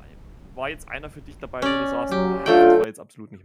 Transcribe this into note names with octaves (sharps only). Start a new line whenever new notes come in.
C#4 D5
F#3 G4
F#3 A3 D4 F4 G5